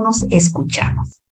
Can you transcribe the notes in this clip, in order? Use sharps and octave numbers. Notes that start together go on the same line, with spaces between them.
A1 A2 G3 C4
E3
D#2 A2 C3 G3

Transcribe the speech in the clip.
nos escuchamos.